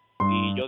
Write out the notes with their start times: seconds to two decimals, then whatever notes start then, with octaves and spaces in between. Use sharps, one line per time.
0.20 G2 C6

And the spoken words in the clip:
y yo